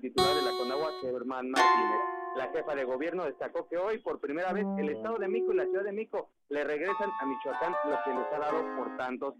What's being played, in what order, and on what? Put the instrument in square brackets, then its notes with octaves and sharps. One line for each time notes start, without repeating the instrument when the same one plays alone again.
[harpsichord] F#4
[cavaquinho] F4 F#4 A5 C6
[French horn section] G3
A2
F#4
[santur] A5 C#6 D#6
F#5 G5 A5 B5
D5
F5 F#5 G#5 A5
G#4 C5
C4 D#4 G#4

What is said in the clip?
titular de la Conagua Germán Martínez. La jefa de gobierno destacó que hoy, por primera vez, el Estado de México y la Ciudad de México le regresan a Michoacán lo que les ha dado por tantos